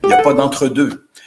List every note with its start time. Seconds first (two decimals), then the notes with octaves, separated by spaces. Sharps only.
0.04 G4
0.11 F#5
0.19 A4